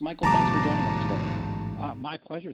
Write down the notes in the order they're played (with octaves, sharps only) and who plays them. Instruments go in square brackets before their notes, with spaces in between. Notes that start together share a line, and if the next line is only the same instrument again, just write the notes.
[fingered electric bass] A1 G#2 F#3 [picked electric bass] D2 B2 [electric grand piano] A5 A#5 D6